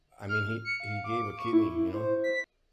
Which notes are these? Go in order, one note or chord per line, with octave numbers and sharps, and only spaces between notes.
F6
C#7
F5
D6
C#6
E4
C5
B6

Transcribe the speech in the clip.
I mean, he he gave a kidney, you know,